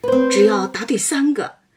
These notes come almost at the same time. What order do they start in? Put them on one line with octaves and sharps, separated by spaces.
B4 C5 C4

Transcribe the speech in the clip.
只要答对三个，